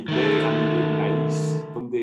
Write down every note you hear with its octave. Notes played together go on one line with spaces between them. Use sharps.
D#3 A3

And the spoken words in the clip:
ver a nivel país dónde